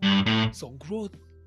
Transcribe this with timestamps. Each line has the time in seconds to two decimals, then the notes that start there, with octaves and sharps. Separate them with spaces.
0.02 G2
0.26 A2